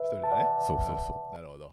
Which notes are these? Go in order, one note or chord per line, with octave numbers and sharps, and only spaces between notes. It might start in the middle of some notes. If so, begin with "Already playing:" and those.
Already playing: B4 E5
A5
D5 F#5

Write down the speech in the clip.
一人だね。そうそうそう。うん。なるほど。